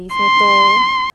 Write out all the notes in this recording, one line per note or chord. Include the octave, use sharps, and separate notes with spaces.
C6